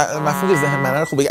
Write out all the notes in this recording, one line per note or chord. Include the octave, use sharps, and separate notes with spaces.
C#3 F#3
B6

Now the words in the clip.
مفهوم ذهن من رو خوب بگه.